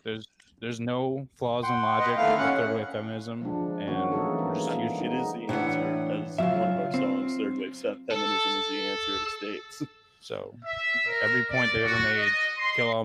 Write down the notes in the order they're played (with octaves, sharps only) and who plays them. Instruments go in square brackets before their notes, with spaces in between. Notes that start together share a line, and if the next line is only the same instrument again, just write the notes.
[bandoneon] F#5 G5 C6
[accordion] B4 D#5
[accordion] D#2 A3 F5 [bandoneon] B3 E4
[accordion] C#4 F#5
[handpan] F3 G#3 D4
D#3 F#3 A#3 C#4 F#4
E3 A3 A#3 D#4 G#4 A4
G#3 A#3 B3
G3 G#3 B3 D#4
[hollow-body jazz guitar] A2 E3 [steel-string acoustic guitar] D4 B4 F#5
[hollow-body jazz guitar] C#3 E5 [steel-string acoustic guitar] F#3 F4
[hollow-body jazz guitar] C4
[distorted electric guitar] A4
[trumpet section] E5
A#4
D5
F#4
D#5
C6